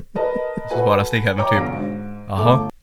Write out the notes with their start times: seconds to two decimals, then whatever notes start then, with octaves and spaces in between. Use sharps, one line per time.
0.15 A#4 B4 D#5 A5
0.70 F#4 A4 B4 G#5
1.38 C#5 G5 A#5 D6
1.54 B1 D3 F5 A#6 D7
1.72 G#2
2.38 G1 A3 A4 D6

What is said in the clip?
Och så svarar Stig-Helmer typ Jaha.